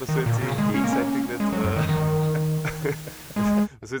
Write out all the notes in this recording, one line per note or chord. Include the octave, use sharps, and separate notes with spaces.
D#3
A#2
C#3
G#3
C#4
A#3
C#4
G#3
F#3
F#2
D#3
D#3
G#3